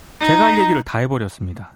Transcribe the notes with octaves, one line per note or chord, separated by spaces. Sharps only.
D#4 A#5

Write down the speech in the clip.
제가 할 얘기를 다 해버렸습니다.